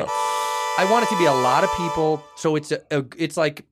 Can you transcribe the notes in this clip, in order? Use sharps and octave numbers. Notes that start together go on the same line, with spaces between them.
A4 B4 D5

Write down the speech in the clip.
like, I want it to be a lot of people, so it's a, a it's like